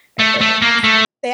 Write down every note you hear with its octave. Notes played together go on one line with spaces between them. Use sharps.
A3
A3
A#3
A3